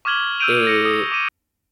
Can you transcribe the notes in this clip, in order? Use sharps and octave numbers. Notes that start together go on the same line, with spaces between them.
C#6 D6 F6 G#6 F#7 G7
E6 F6 G6 D7 D#7 F7
G#6 A#6 C#7
D#6
D6 D#7